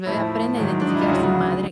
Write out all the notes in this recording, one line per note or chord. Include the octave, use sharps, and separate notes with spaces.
A2 F3 A3 E4
G#2 D#3 F#3
D4
D#4
E4
F4
D2 C#3 F#3 F#4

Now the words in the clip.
bebé aprende a identificar su madre